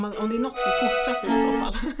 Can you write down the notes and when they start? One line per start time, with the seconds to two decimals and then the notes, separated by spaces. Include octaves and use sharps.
0.13 A4
0.56 B4 E5 F#5 D#6
1.25 A#3 C#4 A4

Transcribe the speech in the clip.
man, om det är något vi fostras i i så fall,